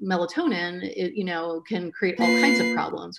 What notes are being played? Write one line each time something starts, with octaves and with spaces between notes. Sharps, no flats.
A#3 F4 B4 C7